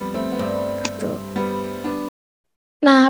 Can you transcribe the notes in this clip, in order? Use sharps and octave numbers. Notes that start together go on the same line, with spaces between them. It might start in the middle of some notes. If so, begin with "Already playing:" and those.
Already playing: F2 G3 B3
A3 C4
B3
G2 A3 C4
G3 B3
B3 D4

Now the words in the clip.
Gitu. Nah,